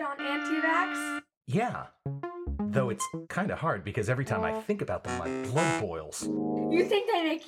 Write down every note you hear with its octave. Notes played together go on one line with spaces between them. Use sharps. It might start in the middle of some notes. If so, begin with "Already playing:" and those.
D4 F5
C#3
F4
C#2
G#3
G3
C6
E3
A3
B2
C3
E3
D#2 G#2